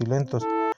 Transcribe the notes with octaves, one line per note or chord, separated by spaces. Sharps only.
C4
D4
E4 A4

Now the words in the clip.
y lentos.